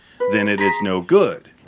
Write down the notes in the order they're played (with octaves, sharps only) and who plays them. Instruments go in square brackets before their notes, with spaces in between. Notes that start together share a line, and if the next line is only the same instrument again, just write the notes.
[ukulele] B4
[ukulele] G#4 [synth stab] A#5 C6 B6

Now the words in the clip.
then it is no good.